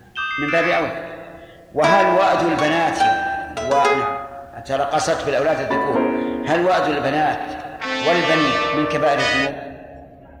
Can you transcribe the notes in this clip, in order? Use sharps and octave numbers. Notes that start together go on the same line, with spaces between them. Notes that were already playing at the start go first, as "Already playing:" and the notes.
D6 D#6 G6 E7 G7
C7
D#6 E6 F#6 A6 D7 E7
C#6 B6 C#7 D7
E4
C#6
G5
E5
B4
G#4
D7
A3 C#4 F#4 C#5 B5 A6
B3 C#4 E4 G#4 A#4 C5
A3 C4
A#4 D5
B3 D#5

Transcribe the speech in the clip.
من باب أولى. وهل وأد البنات ونعم ترقصت بالأولاد الذكور. هل وأد البنات والبنين من كبائر الذنوب؟